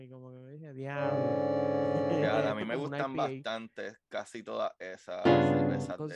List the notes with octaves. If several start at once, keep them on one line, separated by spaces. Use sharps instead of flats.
G#2 D3 C#4 D5
G2 C#3 B3 C#4 D4 F4 G#4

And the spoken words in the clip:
Y como que me dije, diablo. Ya, a mí me gustan bastante casi todas esas cervezas Con de...